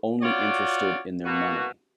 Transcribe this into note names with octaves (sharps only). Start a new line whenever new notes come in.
F4 F#4 C#5 D5
B2 A#3 B3 F#4